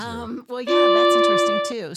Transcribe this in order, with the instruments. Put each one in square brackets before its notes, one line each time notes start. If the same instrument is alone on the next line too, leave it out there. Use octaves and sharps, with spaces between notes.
[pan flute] F4 [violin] D5